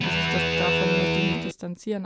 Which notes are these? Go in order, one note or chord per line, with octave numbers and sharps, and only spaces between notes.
E3 B3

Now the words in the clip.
Also das, davon möchte ich mich distanzieren.